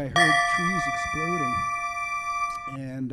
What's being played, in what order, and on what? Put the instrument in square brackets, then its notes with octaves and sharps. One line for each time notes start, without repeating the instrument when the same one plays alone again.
[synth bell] F5 A6 B6 [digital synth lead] D6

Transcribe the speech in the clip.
I heard trees exploding. And